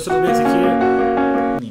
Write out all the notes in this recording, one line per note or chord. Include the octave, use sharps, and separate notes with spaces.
F#4
A#3
C#4
A#3
F#4
A#3
C#4
A#3